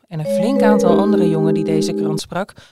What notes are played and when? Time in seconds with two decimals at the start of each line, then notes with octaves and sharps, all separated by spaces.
0.25 G#3 C#5
0.40 G#3
0.56 C#4 B4
0.71 G#3 A#4
0.87 D#4 G4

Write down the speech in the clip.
en een flink aantal andere jongen die deze krant sprak